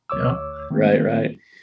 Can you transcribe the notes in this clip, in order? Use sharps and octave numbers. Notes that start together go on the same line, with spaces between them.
D2 C#5 D6 E6
D#3 A3 A#3 C4